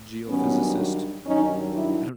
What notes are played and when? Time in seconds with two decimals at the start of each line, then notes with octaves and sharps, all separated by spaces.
0.27 G2 D#3 F#3 B3 C#4
1.26 G2 D#3 F#3 C#4 D#4
1.74 D4 E4